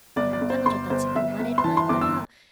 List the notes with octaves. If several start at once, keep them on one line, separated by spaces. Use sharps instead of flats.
G1 D5
D5
G1
C5
G1 C6
G1 C5
G1 E5
G1
C6
E3 A5
C6
G1 D6
E6